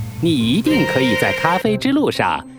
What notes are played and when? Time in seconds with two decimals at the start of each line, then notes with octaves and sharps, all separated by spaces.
0.67 A#4 C5